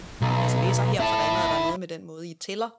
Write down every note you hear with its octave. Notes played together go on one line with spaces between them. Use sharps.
B1
E4 A5